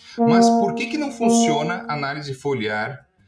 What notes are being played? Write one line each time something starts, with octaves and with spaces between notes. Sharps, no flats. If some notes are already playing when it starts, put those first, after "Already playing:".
A#3
A#3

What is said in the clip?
Mas por que, que não funciona a análise foliar